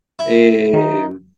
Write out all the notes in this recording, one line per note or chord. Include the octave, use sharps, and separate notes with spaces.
E4
D#3 F#3 D#4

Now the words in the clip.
uh,